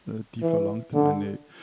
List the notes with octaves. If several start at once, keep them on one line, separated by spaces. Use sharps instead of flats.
E3
D3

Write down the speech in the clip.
Äh, die verlangten eine